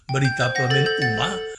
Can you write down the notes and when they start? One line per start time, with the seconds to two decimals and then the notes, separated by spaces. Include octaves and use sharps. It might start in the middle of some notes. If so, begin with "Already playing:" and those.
0.09 G5
0.25 G5 G6
0.40 C5 G6
0.55 F#5 A#6
0.70 A4 A6
0.86 A4 G6
1.02 F#5 A6
1.18 A4
1.32 A4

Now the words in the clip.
veritablement humà